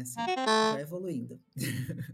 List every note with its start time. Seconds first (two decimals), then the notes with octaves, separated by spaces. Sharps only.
0.18 A#3
0.27 F#4
0.37 C4
0.47 A3